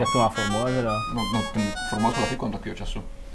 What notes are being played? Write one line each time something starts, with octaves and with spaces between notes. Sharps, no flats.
C#6
C#4
G4
G3
D#6
C6
C#5
D#4
F#5
G#4
A#3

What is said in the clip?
Jak to má formule teda? No, no, ten formál jsou taky kolem takového času.